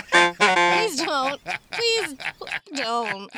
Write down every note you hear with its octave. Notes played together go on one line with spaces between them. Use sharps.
F3
G#3
F#3
F3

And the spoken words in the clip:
please don't. Please don't.